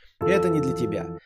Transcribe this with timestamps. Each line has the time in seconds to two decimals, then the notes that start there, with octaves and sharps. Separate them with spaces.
0.21 F2 F4 A4
0.62 E3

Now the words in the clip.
Это не для тебя.